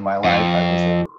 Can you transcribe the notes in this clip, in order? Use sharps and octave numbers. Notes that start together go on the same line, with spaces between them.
F2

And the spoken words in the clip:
my life. I was a